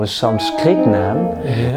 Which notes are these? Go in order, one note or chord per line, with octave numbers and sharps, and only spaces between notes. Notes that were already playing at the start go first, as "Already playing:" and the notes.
E4
G#5
D#4
C4
A4
A#3
E2
C#3
F2